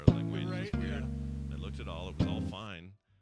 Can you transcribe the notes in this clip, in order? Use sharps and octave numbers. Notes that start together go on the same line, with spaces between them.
A2 E3 C#4
C#2 A#3
E2 G2 D#3 C4